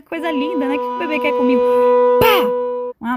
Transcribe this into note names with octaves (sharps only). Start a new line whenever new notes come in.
B3 B4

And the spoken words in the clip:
que coisa linda, né? O que, que o bebê quer comigo? Pá! Uma